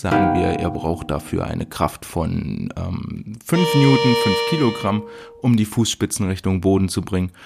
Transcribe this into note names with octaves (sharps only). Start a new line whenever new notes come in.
D#3 A#3 B3 G4
A#4 D5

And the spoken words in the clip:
Sagen wir, er braucht dafür eine Kraft von ähm, 5 Newton, 5 Kilogramm, um die Fußspitzen Richtung Boden zu bringen.